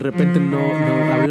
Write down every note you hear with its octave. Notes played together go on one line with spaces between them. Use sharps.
F3
D#3